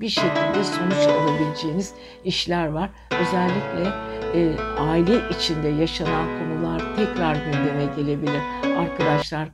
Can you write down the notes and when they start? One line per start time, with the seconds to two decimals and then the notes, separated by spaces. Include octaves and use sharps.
0.17 D3 G#3 E4 E5
0.35 E4 E5
0.53 F#3 F#4
0.72 E3 E4
0.90 D3 D4
1.08 B3 B4
1.27 B3 B4
3.11 A2 F#3 A3 B3 B4
3.48 C#3 C#4
3.84 A3
4.21 B3
4.58 A3
4.76 B3
5.07 B3
5.13 A3
5.31 B3
6.05 B2 G#3 B3
6.79 A3
6.98 B3
7.16 B3
7.34 B3
7.52 C#3 C#4
8.27 B3 B4
8.63 C#4 C#5
9.00 D3 G#3 B3 B4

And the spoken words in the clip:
bir şekilde sonuç alabileceğiniz işler var. Özellikle e, aile içinde yaşanan konular tekrar gündeme gelebilir. Arkadaşlar,